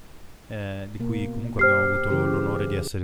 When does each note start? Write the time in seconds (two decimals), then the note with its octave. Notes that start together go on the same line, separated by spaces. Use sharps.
1.00 B2 A#3
1.59 G4 C5 F6 C7
2.10 C#3 E3 G4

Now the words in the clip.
eh, di cui comunque abbiamo avuto l'onore di essere